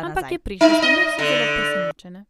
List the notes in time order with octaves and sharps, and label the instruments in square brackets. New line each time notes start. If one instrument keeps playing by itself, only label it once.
[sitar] D#4
D#5
D3